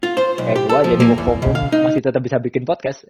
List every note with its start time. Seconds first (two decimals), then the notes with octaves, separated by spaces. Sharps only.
0.03 F4
0.17 C5
0.38 B1
0.56 G4
0.69 A4
0.84 F3
1.00 A#3
1.18 E2
1.42 B2
1.55 F5
1.72 D#4